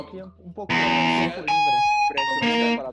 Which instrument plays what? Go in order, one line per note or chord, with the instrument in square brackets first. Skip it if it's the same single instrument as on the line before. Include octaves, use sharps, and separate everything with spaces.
[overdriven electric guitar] E2
G#5
A#5
A#3